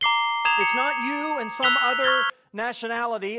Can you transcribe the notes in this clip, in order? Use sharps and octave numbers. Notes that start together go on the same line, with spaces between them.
A#5 D6 C7 G7
A#5 D#6 G#6 E7 F7
C#7
E6 F#6 B6 F7 G7
C#6 F6 G#6 G7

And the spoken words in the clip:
It's not you and some other nationality.